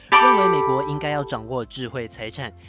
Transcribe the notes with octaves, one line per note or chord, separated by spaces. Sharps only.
G4 A4 B5 D6